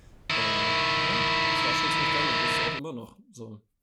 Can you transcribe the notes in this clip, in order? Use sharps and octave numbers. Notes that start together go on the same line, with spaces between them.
D#3 E4